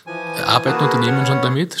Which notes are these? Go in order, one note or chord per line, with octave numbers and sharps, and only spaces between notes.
E3 F3 G#5
A#3 F#4 G#4 A#4 B4 A5
B3 C#4 C#5 F#5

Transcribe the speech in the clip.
arbeiten Unternehmen schon damit?